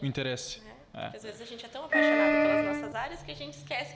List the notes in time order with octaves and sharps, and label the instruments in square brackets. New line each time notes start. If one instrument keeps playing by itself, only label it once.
[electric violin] D4 [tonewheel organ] D#5